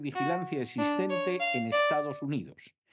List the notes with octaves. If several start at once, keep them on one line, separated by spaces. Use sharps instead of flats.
F#4
D4
C#5
F5
D5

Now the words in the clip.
vigilancia existente en Estados Unidos.